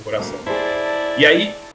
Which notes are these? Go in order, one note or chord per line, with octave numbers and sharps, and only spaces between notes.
D2 A#3
E4 G#4 C5 D5 A5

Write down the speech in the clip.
coração. E aí,